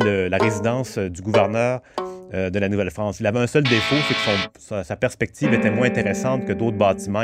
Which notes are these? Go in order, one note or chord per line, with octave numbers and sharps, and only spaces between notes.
B4
G#3 A3 A#4
G#4 C#5 D5
F#3
A3 C#4
G3 A3 A#3 C5